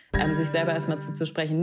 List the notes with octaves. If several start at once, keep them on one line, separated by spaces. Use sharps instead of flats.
D3 G3 G#6 A#6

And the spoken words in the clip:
ähm, sich selber erstmal zuzusprechen.